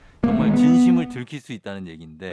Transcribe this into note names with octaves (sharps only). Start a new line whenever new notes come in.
A#3
A3
D#3
G#3
B3